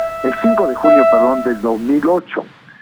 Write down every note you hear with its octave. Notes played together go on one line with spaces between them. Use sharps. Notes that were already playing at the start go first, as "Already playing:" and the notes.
Already playing: E5
E5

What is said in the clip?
el 5 de junio, perdón, del 2008.